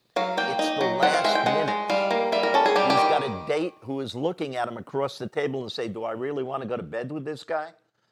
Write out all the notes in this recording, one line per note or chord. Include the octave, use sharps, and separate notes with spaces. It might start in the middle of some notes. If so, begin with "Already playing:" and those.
F#3 F5
A#3 G5
D#4
F#3
C4 F#5
F5
G#3 E5
G5
G#3 F#5
G#3
G3 F5
A#3
G3 E5
A#4
C#4 A4
G#4
G3 G4
G4
D#3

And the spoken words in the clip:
It's the last minutes. He's got a date who is looking at him across the table and say, "Do I really want to go to bed with this guy?"